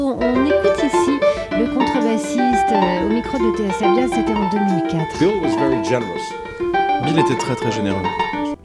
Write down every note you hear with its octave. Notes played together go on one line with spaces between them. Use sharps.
A#4 E5
G4 C5
G4 D5
A4 D5
A4 E5
F4 A5
A4 C5
A4 D5
A4 E5
D4 E5
D4
A4 A#5
D4
D4
D4
G4
G4
D4
A5
A4 A#5
E4
A4
A4
F4
A4
A#4 A5
F4 G5
F4 F5
E4 G5
A4 A5
A#5
A4 A5
G4
E4
A#4
A4
A4
A4
E4 G5
A#5
E4 A5
A#4 A5
A4 A5
A4
A4
A#4
A#4
F4
G4 G5
D4 G5
D4 G5
F4 A5
A4
A#5
A4
A4
D4
A4
A4 A#5
A4 A#5
D4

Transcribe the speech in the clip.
On écoute ici le contrebassiste euh, au micro de TSF Jazz, c'était en 2004. Bill was very generous. Bill était très très généreux.